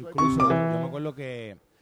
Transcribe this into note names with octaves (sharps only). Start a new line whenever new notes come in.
C3 C#6
D6
E3